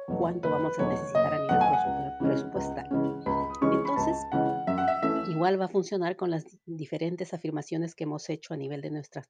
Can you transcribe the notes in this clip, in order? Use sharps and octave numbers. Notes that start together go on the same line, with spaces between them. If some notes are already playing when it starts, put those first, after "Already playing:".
Already playing: C#5
E2 B2 F#3 A3
F#1 B4
E2 B2 F#3 A3 C#5
F#1 D#5
E2 B2 F#3 A3 F#5
G#5
F#5
C#2
C#3 E3 G#3 C#4
C#2
C#3 E3 G#3 C#4
C#2 B5
D#6
C#3 E3 G#3 C#4 C#6
B5
C#2 A5
C#3 E3 G#3 C#4 F#5
F#2 E5
F#5
E5
E3 A3 C#4 E5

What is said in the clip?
cuánto vamos a necesitar a nivel presupuestal. Entonces, igual va a funcionar con las diferentes afirmaciones que hemos hecho a nivel de nuestras